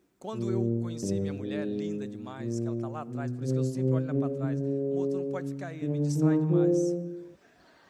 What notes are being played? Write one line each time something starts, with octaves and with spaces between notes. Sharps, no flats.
A#2
G2
G#2
A#2
B2
C3
C3
C#3
C#3
D3
D#3
F3